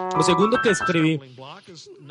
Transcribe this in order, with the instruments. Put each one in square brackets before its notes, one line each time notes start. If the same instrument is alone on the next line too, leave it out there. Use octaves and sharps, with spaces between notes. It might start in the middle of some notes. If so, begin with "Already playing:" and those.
Already playing: [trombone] F#3
[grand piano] B5 D6
B5 D6
C#6 E6
E6 G6
F#6 A6
E6 G6